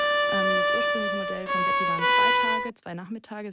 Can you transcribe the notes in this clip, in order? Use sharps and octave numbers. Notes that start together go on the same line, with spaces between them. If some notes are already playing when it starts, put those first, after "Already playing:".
Already playing: D5
C#5
B4